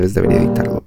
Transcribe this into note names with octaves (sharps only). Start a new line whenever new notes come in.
A#2 G3 A#3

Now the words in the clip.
vez debería editarlo,